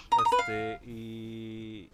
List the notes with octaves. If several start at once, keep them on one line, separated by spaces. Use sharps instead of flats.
A#5
D#6
A#5
B4
F5